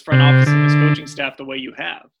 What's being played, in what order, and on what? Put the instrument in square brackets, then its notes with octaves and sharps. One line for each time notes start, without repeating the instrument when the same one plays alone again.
[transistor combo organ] C3
D3